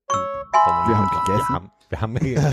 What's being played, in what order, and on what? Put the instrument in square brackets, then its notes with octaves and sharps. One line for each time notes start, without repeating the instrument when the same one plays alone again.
[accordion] C#5 [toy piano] C#6 E6
[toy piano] E5 G#5 C6 [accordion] B5 E6